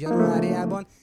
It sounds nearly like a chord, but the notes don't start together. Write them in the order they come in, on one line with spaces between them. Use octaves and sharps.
D#4 A#3 F3 A3 C#3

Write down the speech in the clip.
januárjában